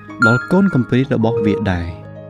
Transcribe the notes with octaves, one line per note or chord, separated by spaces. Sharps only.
F6
A#4